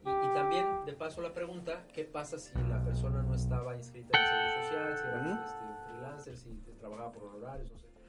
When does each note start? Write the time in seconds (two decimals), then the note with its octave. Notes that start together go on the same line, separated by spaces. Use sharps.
0.06 G4
2.56 B1
4.14 A4 F#5 G5